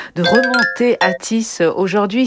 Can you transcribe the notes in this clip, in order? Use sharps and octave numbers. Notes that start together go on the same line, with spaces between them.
C5 F5 G6
G#6
G6
F6 G#6
A6
C5 E5 A#6